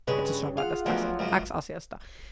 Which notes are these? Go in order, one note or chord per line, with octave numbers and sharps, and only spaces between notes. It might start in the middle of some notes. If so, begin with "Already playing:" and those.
G2 C#3 G#3 B4
F4 G#4 F5 F#5
D2 B2 F3 F#3
C#2 F#2